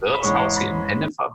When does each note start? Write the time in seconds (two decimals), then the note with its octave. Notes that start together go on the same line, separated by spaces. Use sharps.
0.15 B5
0.22 G#2 E3 G#3 C#4 C#6
0.56 B5